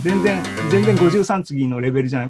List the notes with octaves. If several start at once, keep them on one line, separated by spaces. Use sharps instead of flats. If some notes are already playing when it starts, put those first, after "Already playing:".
F2
F#2
G2
A2
A#2
B2
C#3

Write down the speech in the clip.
全然、全然53次のレベルじゃない。